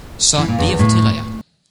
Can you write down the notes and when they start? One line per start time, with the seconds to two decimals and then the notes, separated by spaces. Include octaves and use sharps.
0.38 E3
0.48 A#2
0.59 E2
0.69 E2
0.79 A2